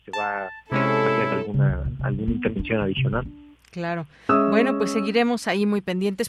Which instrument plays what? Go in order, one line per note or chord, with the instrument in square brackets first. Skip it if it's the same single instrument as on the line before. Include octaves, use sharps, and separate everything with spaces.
[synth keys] A5
[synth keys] C3 G#3 C#4 [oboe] E4 [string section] A4
[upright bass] C#3
C#2
A#2
C3
F#3
B3
F#2
D4
D3
C3
D#1
D4
[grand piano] G#3 C#4 E5 D#6 E6